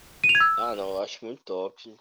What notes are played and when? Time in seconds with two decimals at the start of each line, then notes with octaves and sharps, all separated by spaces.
0.24 D#7
0.29 F7
0.35 G#6
0.40 E6